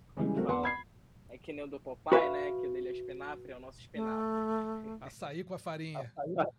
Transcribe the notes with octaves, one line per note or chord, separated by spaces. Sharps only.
C#3 E3 G3 G#3
F#3 A3 C4 F#4 A#4
E2 B4 F#5 C6
B5 G#6 C7
F#4 B4 E5 F5
A3